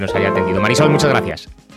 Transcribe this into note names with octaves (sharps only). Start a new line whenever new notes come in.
A#4
G2 F3 A3 A4
C5
A#4
C5
A4
G2 F3 A3 A#4
G4
A4